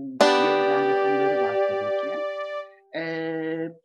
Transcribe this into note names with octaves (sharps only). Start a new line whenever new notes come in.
B3 D4 G4 D5